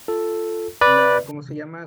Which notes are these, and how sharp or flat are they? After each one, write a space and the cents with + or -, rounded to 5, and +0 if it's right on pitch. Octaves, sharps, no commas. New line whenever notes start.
F4 -10 A4 +0
B4 -10 D5 +0